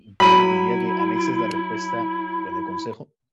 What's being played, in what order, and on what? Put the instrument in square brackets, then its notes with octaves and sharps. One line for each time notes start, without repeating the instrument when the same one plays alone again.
[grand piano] F#3 D#7 [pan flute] E4 [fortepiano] B5